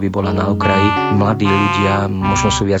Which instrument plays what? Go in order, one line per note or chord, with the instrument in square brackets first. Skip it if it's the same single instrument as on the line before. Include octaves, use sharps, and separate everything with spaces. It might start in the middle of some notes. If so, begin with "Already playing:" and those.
[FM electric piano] F#2 G#3 D#4
[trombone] D4
[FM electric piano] C#3 F#4
[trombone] F3
[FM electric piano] C#2 B2 [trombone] G3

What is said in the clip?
by bola na okraji. Mladí ľudia možno sú viac